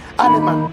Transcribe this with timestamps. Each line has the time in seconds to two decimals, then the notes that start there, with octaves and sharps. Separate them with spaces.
0.23 D#3 A#3 D#4 B5